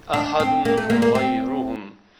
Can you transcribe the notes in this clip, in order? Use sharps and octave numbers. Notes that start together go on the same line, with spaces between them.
D4
C4
A#3
A3
A#3
A#3
C4